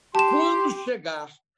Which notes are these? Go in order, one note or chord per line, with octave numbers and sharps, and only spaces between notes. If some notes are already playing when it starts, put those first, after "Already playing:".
G4 A5 C6 E7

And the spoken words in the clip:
quando chegar